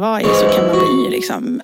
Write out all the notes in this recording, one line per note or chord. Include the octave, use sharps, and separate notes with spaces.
G#2 E3 G#3 C#4
E4
F#4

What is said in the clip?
vara i så kan man bli yr. Liksom.